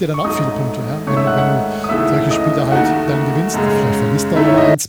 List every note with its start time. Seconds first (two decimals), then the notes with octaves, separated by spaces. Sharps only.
0.14 C#6
0.24 G#2 F#3 A3 D#5 D#6
1.07 G#2 D#3 A3 C#5 C#6
1.16 E5 E6
1.27 F#5 F#6
1.37 F#5 F#6
1.84 D#6
1.89 D#2 C#3 E3 A3 E5 E6
2.31 D#5 D#6
2.72 D#2 D#3 A3 F#4 F#5
3.54 F#2 C#3 G#3
4.36 G#2 D#3 A3 E4 E5
4.47 C#5
4.57 D#5